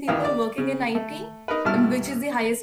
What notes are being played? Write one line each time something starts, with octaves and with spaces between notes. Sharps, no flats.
D2 D#3 E3 A#4 F5
D5
C#3
A3
D#4 A#4 B4
C2 G2 B2 E4 A5 F6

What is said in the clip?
people working in IT which is the highest